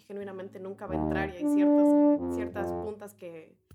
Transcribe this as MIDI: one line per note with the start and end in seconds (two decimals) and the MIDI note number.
0.89 1.22 39
1.42 2.13 62
2.17 2.43 41
2.55 2.82 41